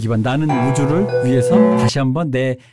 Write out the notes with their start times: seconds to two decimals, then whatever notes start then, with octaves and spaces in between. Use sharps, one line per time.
0.49 B2 D#3 E3 G5
1.09 B4
1.49 F#2 A3
1.71 B2